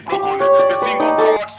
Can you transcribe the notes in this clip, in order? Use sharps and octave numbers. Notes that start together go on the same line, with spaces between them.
G4
C#5
D5
B4
D#4
A4